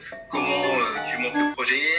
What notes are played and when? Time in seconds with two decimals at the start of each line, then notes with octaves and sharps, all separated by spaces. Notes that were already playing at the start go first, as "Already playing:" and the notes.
0.12 E5
0.33 B2 F#3 D4 A#5 D6
0.63 G4 D#5 A6
0.95 D#3 F5 F#5 G#5
1.34 D4 G#6